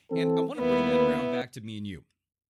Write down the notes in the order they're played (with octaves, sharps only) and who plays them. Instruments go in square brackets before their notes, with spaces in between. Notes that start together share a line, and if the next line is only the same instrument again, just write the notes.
[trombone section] E3 C4 A4
[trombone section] D#2 A#3 B4 [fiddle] B3 E4